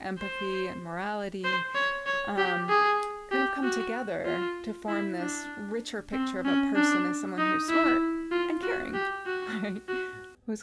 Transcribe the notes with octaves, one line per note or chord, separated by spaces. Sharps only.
C5
C5
C#5
C#5
G4
G#4
G4
F#4
F4
E4
D4
C4
C#4
D4
D#4
E4
F4
F#4
G4
F#4
F#4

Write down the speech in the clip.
empathy and morality, um, kind of come together to form this richer picture of a person as someone who's smart and caring, right? Who's